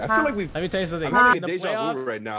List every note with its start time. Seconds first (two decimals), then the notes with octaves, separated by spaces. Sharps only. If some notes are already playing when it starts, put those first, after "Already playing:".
0.09 A3
1.13 B3